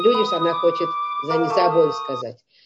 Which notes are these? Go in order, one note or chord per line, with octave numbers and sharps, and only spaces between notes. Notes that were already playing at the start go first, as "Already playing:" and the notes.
Already playing: D#6
B3
D#6
D6
A#3
A3
D#6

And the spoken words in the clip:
люди, что она хочет за, не за обоих сказать.